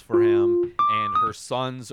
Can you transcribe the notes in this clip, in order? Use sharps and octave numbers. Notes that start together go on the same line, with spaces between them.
F4
D6
D#6